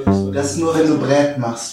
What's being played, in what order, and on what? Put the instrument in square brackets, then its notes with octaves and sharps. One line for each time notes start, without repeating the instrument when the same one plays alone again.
[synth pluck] G2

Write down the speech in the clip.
Das ist nur, wenn du Brät machst.